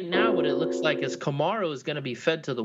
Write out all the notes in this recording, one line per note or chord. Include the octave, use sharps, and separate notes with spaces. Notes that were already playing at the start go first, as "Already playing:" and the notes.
C4 F4 F#4 A4 B4 C#5